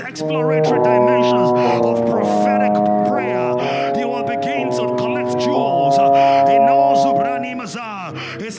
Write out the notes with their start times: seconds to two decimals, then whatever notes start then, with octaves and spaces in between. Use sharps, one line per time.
0.19 D#3
0.68 B2
1.65 A#2
2.14 G#2
3.11 B2
3.60 C#3
4.57 B2
5.55 C#3